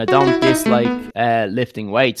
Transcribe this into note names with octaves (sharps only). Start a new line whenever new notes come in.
F#4
F#4
E4
E4
D#4
A3
B3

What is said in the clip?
I don't dislike uh, lifting weights.